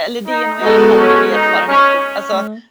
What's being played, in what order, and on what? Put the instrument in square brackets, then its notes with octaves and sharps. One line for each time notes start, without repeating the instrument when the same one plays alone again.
[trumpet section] D#4
[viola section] G#3 B3 F#4 A4 [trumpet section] D#4
[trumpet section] C#4
D#4
C#4